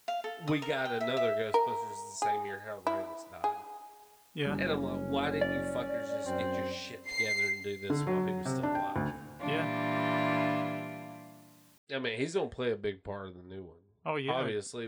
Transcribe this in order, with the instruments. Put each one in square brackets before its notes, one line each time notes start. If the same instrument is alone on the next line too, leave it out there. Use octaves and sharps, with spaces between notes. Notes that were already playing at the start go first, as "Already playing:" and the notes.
[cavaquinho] F5
A4
D#6
A#4
G5
E5
E5
[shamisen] A#4
G#4
E4
G#4
[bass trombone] F#1 [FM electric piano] G3 [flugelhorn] C#4
[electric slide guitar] D5
[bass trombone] F#2 [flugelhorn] C4
[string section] C7
[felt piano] D3
F#3
C3
D4
G5
D2
[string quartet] A#2 E3 G3 D4 F4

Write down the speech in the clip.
we got another Ghostbusters the same year Harold Ramis died. Yeah, And I'm like, why didn't you fuckers just get your shit together and do this while he was still alive? yeah. I mean, he's gonna play a big part of the new one, Oh yeah, obviously,